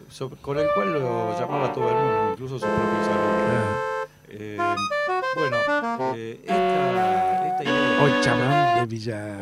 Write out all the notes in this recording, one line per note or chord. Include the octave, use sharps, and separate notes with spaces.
D5
F3
D3 F#3 G3 A#3
E3 A3 A4
E3 F3 G#3 A4 C5
F4
D#6
D5
F#4
C5
C5
D5
D4
A#3
C3
F#3 F5
F#5
B3 D4 C#5
F4 F5